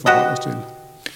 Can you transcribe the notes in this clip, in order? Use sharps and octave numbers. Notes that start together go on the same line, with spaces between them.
F#4 G4 B4 D#5